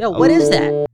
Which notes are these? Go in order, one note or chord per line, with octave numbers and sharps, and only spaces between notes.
E3
D3
D3